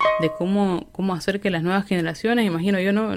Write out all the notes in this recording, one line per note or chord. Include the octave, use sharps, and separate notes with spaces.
D#5 C6 C#6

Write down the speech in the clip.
de cómo, cómo hacer que las nuevas generaciones, imagino yo, ¿no?